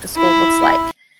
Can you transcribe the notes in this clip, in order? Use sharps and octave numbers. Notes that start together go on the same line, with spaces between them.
E4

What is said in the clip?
to school looks like.